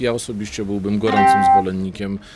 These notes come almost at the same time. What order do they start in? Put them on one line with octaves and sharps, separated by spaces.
C4 F#4 G4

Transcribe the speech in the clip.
Ja osobiście byłbym gorącym zwolennikiem